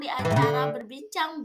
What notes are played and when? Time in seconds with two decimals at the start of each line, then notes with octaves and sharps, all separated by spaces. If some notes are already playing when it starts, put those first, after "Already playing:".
0.19 G2
0.25 E3
0.31 G#2
0.36 C#3
0.42 D3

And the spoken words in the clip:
di acara berbincang